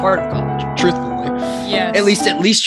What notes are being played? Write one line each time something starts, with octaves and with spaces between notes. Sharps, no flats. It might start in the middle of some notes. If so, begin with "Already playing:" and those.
Already playing: D2 B3 F#5
E5
C#2
F#5
B3 G5
F#5
B3
E5
A3 E5
D4 G5